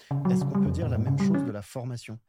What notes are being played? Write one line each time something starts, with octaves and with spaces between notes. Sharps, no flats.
C#3
F#3
C#3
G3
F2
A#2
G#2
C#3
G3
C#4